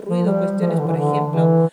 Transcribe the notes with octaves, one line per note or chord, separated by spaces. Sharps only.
F3
G3
F3
E3
D3
E3
D3
E3